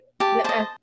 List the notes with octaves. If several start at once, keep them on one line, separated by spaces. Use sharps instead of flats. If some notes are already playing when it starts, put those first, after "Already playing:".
G4 A5
C5 D#5 A5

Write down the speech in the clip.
Ah,